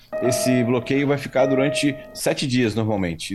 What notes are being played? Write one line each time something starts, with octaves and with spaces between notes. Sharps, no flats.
D#5
E5
D#5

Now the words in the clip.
esse bloqueio vai ficar durante sete dias normalmente.